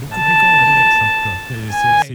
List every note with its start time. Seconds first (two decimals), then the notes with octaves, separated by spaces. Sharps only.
0.15 A5
1.71 G#5